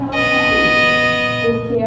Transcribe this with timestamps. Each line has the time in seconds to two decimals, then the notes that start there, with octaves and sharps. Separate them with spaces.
0.14 B3 D#5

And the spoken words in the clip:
relação a isso. Porque eu